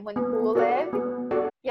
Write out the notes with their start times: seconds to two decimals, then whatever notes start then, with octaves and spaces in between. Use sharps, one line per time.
0.16 B3
0.55 F#4 A4 D5 F#5
0.93 B3
1.31 F#4 A4 D5 F#5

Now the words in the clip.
manipulo o leve e